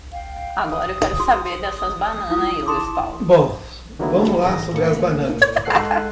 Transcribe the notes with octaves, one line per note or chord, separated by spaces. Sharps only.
F5 G5
D#6
F#4 G#4 C6
E4 F4
G#4 A5 C6 D6 D#6
D3 D#3 F#3 A#3 B3 E4
A1 G#4 A#6
A2 A#3 C#7
G#3 A4 F#5 F#6 C7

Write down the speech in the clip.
Agora eu quero saber dessas bananas aí, Luiz Paulo. Bom, vamos lá sobre as bananas.